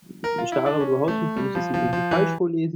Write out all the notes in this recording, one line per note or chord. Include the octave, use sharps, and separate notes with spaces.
A#4
F4
E4
D4
C#4
A3
G3
F3
F3
F3
E3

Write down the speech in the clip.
Stara, du haust mich, wenn ich das hier irgendwie falsch vorlese.